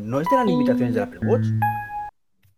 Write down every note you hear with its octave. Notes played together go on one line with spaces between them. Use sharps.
B5
B3
A2
G#5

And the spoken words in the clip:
no es de las limitaciones del Apple Watch.